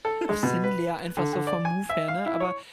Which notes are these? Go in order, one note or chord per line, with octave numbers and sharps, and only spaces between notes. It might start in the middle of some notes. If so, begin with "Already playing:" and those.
A4
G#3
B2
B4
D3
D3
D5
G#5
E5
F5
E4
C#5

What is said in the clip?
auch sinnleer, einfach so vom Move her, ne? Aber